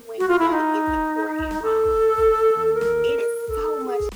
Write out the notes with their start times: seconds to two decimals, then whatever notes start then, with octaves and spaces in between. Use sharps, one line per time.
0.18 F#4
0.28 F4
0.39 E4
0.51 D#4
1.62 A4
2.74 A#4
3.48 A4
3.86 G#4